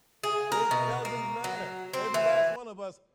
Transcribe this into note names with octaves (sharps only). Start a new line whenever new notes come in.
G#4
A#4
B2
A#3
F#3
C4
E3